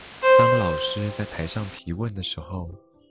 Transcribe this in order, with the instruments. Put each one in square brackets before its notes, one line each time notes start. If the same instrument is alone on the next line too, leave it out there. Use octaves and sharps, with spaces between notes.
[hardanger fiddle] C5